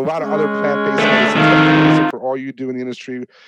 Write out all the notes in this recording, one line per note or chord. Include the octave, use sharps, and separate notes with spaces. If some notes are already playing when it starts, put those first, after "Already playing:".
G#3 C#4
A3 D4
F2 D#3 A4 F5
F4